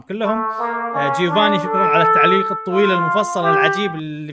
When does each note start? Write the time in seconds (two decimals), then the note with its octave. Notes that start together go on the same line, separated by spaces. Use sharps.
0.24 A3
0.59 A#3
0.93 C#4
1.29 D4
1.65 A4
2.71 F4
3.42 G4